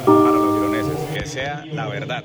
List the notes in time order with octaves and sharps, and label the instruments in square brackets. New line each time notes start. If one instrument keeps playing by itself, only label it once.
[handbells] D#4 G4